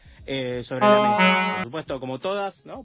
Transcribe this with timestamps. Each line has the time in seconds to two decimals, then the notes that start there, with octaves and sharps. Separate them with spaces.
0.81 G#3
1.18 F#3